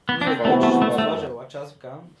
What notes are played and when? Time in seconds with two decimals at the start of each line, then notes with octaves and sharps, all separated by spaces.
0.09 B3
0.21 D4
0.27 C4
0.45 C3 E3 A3 B3 F#4
0.63 A3
0.82 A3
0.98 A3